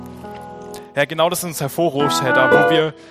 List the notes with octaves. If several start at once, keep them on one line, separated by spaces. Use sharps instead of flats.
E2 E4
D4
F4 B4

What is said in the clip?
Herr, genau das uns hervorrufst, Herr, da wo wir